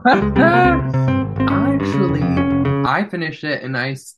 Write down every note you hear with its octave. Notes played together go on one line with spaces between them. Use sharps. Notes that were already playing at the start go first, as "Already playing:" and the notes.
G3
C#2 G#3
C3 G3
G#3
C3 A#3
C#2 C4
C3
C3
G2 C4
G#1
G#1 C4
G#1 C#4
G#1
G2
C#3
F1
F2
F1 C#4
F1
C#3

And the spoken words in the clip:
I actually, I finished it and I